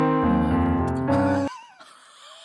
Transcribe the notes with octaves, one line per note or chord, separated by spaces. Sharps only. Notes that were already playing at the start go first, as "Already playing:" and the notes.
Already playing: D#3 C4
D#2
F2
C3
G2 C#4